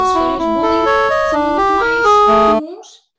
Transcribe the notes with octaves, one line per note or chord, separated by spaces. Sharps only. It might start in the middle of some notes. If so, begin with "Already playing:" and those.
Already playing: F#4
E4
E4
A4
C#5
D#5
D4
G4
A#4
G#4
A3